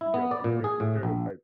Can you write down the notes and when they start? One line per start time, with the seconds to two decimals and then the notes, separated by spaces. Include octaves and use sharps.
0.01 E4
0.14 B3
0.31 D5
0.44 A#2
0.64 G#4
0.80 A2
1.03 A#1